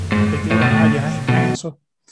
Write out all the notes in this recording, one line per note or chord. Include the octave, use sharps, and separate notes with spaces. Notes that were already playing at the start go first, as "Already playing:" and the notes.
Already playing: F#2 D#3 A3
G#2
A2
B2
A2
B2 F#3 B3 D#4 F#4 A4